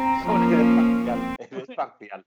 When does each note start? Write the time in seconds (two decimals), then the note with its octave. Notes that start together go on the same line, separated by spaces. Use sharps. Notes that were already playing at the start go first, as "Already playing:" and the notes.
Already playing: C4 A#5
0.25 F3 A#3 C#4
1.06 C4